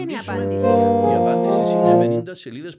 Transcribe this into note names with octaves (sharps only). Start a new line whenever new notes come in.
G2
A#3 C5
F3 G#4
G#3 G4
A#2 F4